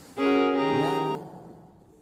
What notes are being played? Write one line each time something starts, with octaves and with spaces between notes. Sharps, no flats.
C#4 F#4 G#4 A#4
D#3 G4 G#4 A#5